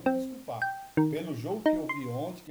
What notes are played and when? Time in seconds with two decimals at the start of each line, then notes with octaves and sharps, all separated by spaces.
0.06 C4
0.62 G5
0.97 D#3
1.66 D#4
1.89 C6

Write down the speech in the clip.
me desculpar. Pelo jogo que eu vi ontem, que